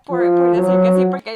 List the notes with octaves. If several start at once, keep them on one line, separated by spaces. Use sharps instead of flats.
F3
F#3